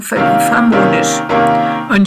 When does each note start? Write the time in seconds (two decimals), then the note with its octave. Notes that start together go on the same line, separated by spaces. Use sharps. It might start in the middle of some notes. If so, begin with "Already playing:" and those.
0.16 C3 D#3 A#3 C#4 F4
0.72 C3 D#3 A#3 C#4 F4
1.29 C3 D#3 A#3 C#4 F4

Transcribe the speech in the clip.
verlief harmonisch. Ein